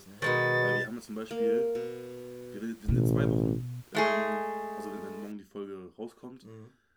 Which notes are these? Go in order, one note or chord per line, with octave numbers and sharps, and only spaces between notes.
B2 D#3 G#3 B3 B4 A6
A#3
B2
A1 B2
G#3 A3 G#4